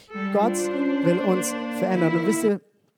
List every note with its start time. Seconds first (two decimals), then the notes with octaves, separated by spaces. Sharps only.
0.11 G3 G#3 A4
0.42 D4 F4 C5
0.75 C#4
1.21 A#3
1.90 D#3 E4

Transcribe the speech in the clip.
Gott will uns verändern. Und wisst ihr,